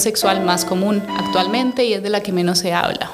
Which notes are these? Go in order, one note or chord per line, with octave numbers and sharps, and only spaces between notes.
A2 F4 E5 F5
G2 B5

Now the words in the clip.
sexual más común actualmente y es de la que menos se habla.